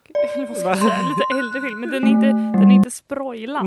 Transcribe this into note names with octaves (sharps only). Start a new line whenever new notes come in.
D5
C6
F#6
A3
G3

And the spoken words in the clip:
Eller vad ska jag säga? Lite äldre film. Men den är inte, den är inte sprojlans.